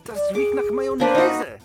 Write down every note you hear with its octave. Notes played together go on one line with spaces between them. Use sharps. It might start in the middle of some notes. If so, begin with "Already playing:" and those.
D5
G#4 D6
A#3 D4 B4 C5
D#4 F#4